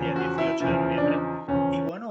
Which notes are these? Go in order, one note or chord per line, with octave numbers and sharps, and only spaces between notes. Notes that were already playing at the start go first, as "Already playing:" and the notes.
Already playing: E2 C#3 F3
F#4
E4
E2 C#3 F3 E4
D4
D#4
E2 C#3 F3 C#4